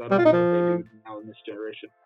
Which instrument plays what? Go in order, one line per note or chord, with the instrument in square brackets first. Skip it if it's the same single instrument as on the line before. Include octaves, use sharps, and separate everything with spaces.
[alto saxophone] G3
F4
D#4
F3